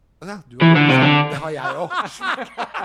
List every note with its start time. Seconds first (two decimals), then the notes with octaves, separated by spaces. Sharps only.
0.62 E3
0.76 D3
0.89 C3
1.03 D3